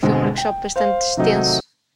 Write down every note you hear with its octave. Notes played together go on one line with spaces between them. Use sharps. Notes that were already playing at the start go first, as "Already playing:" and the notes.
G1 B2 D3 G#3 C4
G5
C5 F5
C3 D#3 F#3 A3 D#4 F#4